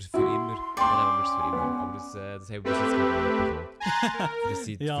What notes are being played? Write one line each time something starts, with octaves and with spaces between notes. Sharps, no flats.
E4 F#4 C6
C#4 D5 G5 C6
B3
A3 C4 G4 B4 E5
G#5 A#5 C6 F#6 A6
A#4